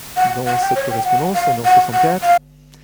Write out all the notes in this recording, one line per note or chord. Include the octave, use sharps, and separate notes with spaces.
F#5
F#5
G5
C#5
G5
F#5
F5
F#5
F#5
F5